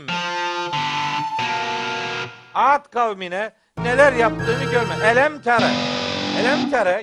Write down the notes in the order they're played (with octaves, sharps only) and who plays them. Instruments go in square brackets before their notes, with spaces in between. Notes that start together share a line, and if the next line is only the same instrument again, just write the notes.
[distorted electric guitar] F3 [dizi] A5
[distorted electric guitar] D3 B3
B2 A#3
[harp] A1 [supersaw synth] A#4
[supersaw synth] D#4
[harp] F1 G#6 [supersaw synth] A#4 E6 G6
[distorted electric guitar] B3 D4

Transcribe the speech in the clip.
mi? Ad kavmine neler yaptığını görme. Elem tere. Elem tere